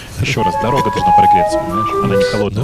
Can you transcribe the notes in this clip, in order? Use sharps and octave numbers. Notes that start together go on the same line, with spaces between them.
A5
C#5
B5
C#5
G#5
D#5
E4
D6
G4
B4